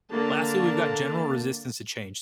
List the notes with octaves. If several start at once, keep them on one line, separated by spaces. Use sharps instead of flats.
D3 A#3 A5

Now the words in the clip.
Lastly, we've got general resistance to change.